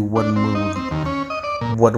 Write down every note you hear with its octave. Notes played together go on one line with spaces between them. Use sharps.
D4
C4
D#4
C4
D#2
C#4
D#5
D5
A#2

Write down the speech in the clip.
what would, what